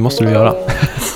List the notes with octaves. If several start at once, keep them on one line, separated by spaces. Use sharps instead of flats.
C#3
A#3
D#4
C#4
F#3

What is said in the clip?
måste du göra.